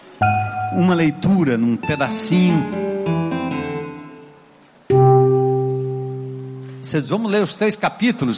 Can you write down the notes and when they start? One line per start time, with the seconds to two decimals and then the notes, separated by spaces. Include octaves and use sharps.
0.21 G#2 F#5 F6 D#7
1.83 A5
2.05 A3
2.31 D4
2.49 G#3
2.72 G3
3.06 E3
3.31 C4
3.51 D3
4.90 C3 G4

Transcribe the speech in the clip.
uma leitura num pedacinho. Vocês vamos ler os três capítulos?